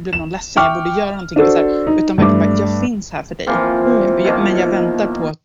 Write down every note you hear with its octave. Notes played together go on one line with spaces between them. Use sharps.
E7
E5 G5 C#6 D6 F6
D4 F#4 A4 C5
D#4
G2 A3 D4 D6
E3 F3 A#3 C4
B2 D#3 F3 A#3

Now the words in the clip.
blev någon ledsen, jag borde göra någonting. Eller så här, utan verkligen bara, jag finns här för dig. Mm, Jag, men jag väntar på att